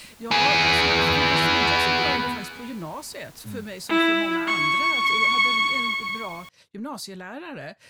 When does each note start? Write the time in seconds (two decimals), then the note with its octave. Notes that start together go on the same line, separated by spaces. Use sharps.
0.31 B3 G#4
3.89 E4
4.47 C#6